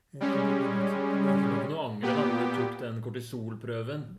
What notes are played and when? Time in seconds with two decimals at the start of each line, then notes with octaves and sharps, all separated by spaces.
0.20 G3 G#3 C#4
2.02 A#2 B3 G4